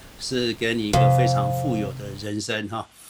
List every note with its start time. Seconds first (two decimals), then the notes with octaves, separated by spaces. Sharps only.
0.93 F2 C3 D#3